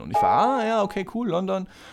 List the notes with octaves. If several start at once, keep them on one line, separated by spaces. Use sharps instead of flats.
A4 E5 G#5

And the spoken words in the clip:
Und ich war, ah, ja, okay, cool, London.